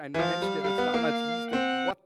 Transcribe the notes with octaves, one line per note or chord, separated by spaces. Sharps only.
E3
F3 F5
G3
G3 F5
B3
A#3
C4 F#5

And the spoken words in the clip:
ein Mensch, der das damals liest, denkt, what